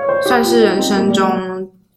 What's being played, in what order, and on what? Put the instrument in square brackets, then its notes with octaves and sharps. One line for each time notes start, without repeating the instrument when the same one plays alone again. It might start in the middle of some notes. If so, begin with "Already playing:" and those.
Already playing: [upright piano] C#5 F5
C5
G4
F4
D#4
C4
A#3
G3
G#3